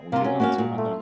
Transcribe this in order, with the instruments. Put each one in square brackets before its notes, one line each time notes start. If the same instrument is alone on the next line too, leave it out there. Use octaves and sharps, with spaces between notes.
[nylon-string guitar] C3 F4 [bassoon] A#3
[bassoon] F#3 [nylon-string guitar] C#4
[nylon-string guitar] A#3 C#4 F5 [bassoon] F#4
[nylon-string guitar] A#2
[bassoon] A3